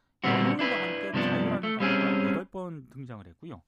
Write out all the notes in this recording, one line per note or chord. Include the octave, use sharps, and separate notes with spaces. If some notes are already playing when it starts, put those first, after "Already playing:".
A#2 D3 G3 B3 C4 F#4
D4 E4 B4
G2 C3 F3 B3 D4
A3
G3 C4 C#4 G#4